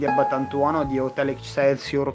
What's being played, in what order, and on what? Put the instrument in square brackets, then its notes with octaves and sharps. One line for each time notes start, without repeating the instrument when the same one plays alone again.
[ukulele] G#5